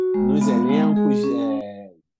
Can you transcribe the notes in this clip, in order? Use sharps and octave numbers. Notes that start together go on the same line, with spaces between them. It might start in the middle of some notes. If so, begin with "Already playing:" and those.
Already playing: F#4
G#3
B3
G#3
G#4
C#4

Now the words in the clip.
nos elencos, é,